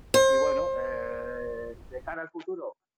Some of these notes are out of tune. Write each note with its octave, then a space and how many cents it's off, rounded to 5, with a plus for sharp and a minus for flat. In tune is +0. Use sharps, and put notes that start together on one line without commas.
C5 +25